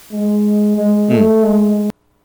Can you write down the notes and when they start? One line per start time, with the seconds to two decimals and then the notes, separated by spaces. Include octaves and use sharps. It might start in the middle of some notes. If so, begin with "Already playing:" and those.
0.11 G#3
0.77 G#3
1.10 A3
1.43 G#3